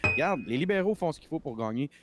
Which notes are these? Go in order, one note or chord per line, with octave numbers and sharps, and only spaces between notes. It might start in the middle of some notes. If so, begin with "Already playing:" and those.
D#7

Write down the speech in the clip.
regarde, les libéraux font ce qu'il faut pour gagner.